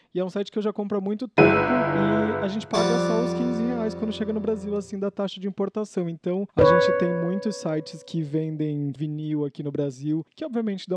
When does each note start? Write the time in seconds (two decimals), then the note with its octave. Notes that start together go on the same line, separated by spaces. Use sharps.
1.38 G1 G#3 E4 D#7
2.74 F2 G3 F4 F#5 D6
6.59 B4 C#5